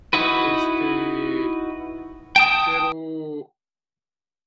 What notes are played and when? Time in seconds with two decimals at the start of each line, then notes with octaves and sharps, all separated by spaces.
0.13 D#4 E4 F#4 B4
2.36 G5 A5 D#6